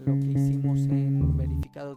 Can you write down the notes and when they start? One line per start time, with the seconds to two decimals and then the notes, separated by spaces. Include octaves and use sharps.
0.07 C#3
0.35 C#3
0.64 C#3
0.92 C#3
1.21 D#2